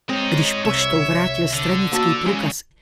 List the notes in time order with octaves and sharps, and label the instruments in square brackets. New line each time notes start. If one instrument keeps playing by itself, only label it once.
[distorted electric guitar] G#3 D#4 [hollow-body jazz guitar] C4 [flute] C#5
[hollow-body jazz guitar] C2 [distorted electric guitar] E5
[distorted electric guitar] D3
[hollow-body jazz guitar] A#3 F#4 A5 [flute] E6
[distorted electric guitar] C#3 [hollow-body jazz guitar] G#3 [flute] G#5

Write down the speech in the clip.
když poštou vrátil stranický průkaz